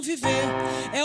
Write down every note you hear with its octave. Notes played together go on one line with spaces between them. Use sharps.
A1 C3 A#5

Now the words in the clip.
viver, é